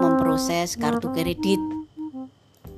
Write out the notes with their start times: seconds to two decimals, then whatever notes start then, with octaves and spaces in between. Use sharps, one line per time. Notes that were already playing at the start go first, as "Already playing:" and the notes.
Already playing: C4
0.76 A#3
1.02 A#3
1.07 C4
1.37 D#4
1.96 D#4
2.12 C4